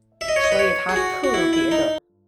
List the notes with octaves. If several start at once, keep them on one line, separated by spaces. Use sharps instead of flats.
E5
D#5
C#5
D#5
B4
C#5
G#4
F#4
F#4
E4
E4
D#4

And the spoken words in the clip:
所以它特别的